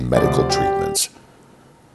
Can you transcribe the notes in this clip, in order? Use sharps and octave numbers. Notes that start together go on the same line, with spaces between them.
D2 C3 F3 D5
G4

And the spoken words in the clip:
medical treatments,